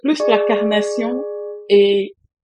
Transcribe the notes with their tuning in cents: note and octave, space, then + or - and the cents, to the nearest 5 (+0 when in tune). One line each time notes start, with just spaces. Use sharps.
G#4 +0 D5 +30 C#6 +0